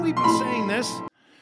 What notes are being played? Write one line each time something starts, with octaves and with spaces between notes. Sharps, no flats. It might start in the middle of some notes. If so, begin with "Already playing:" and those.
Already playing: B1 F3
C6
A2 B5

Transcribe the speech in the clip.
we be saying this?